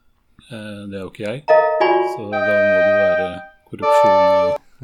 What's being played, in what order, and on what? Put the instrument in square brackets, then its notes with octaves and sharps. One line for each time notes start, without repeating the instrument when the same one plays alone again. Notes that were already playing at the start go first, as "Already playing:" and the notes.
[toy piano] A4 A#4 D#5 F5 A#5
F4 F#4 D5 G#5 B5 C#6
[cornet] D#5 [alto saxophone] G5
[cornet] A4 [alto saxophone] D5